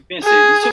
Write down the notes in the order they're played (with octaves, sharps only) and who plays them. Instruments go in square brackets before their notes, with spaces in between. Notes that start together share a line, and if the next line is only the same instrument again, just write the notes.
[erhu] G#4